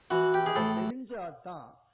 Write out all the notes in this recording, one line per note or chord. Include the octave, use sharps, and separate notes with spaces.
E3 F#4
G4
G#4
A2 A4